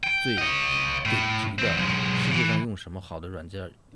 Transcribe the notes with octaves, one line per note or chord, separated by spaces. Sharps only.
G5
C#5 D#5
A2
E2 C4
B1 G#3
E3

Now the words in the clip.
最顶级的。世界上用什么好的软件，